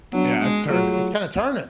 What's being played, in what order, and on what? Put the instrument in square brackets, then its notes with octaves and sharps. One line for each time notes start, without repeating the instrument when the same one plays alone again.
[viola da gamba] F#3 [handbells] B3 D4 F#4
[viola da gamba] G#3
[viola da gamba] F#3 [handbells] A3 F4 G#4 C#5